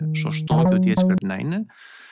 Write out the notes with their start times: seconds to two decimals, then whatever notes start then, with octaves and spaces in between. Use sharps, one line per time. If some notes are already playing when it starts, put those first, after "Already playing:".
Already playing: D#3
0.51 D#3
0.58 E3
0.65 F#3
0.97 F#3